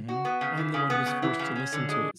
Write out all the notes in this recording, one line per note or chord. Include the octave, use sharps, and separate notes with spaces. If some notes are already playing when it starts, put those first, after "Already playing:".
F#4
B3
C#3
E3
C#3
B3
C#3
E3
C#3
C#4
D3
G#3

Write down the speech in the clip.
Mm-hmm. I'm the one who's forced to listen to it.